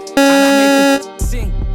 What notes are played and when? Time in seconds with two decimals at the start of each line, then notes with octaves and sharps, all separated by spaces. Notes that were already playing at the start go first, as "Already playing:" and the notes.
0.17 C#4